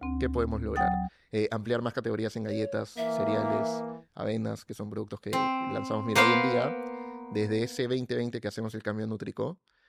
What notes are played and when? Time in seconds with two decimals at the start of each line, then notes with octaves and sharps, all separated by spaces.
0.01 D2 C4
0.76 F#3 F#5 G5 D#6 A6
2.48 C#5
2.97 E3 A#3 E5
5.33 C4
6.15 A#3 B3 C5 F5 C6